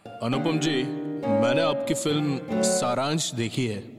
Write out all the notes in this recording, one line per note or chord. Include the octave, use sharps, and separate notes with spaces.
F5
D3 D#3 A#3 D4 G4
A#3 C#4 D#4
D#3 F3 C4
F#3 A3 B3 C4